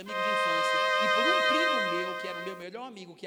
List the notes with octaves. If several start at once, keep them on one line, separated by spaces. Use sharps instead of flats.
C5 D#5